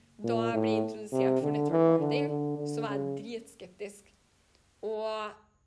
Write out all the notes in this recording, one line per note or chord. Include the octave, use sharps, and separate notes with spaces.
A#2
A2
C3
D3
E3
D3
D3
D3
C#3